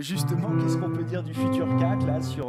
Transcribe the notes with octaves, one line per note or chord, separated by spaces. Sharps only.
B2 D3
C3 E3
A#2
G#2 C4
B2 C4
F#2 C3